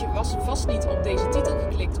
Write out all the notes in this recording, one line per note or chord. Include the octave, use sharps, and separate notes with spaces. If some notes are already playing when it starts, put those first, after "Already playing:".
Already playing: F#5 G#5
F#5
D5
C#5
B4
A4
B4
C#5
D5